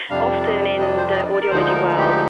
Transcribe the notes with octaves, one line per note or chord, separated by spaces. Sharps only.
F2 C3 G3 D4 F5
D5
D#5
D#5
C5
D5
D#5
D5
A#4
D2 D3 F3 G#3 D#4 C5
A#4
G4
G4